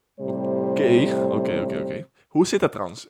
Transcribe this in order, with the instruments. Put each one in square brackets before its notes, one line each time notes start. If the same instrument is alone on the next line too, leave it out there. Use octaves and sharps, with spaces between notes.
[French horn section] A2 C3 G3 C5